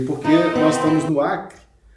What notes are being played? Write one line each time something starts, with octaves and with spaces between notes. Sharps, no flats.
D#4 E4
B3 C4
E4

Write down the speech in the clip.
Porque nós estamos no Acre,